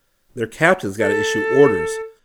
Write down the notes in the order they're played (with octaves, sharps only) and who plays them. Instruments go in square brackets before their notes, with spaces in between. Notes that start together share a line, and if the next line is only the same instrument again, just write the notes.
[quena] A4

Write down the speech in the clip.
Their captain's got to issue orders,